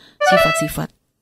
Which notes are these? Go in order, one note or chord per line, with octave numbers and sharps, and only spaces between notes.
D5
F#5
D5
E5